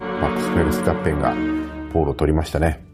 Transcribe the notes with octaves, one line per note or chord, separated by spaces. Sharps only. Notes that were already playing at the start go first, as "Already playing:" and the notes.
Already playing: D3 F#3 A#3
D#4
D#4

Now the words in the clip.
マックス・フェルスタッペンがポールを取りましたね。